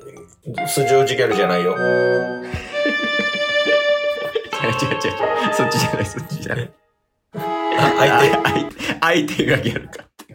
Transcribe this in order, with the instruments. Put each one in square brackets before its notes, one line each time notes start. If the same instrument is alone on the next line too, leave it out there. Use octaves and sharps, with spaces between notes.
[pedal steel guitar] F5
F#5 D#6
[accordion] B2 F#3 G6
[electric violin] D5 A6
[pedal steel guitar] A4 C5 C#5
[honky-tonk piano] G#4 A#4 D#5
[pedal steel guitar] A5
[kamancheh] E4 G#4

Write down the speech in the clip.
それジョージギャルじゃないよ。違う違う違う違う。そっちじゃない、そっちじゃない。あ、相手、あ相手、相手がギャルか。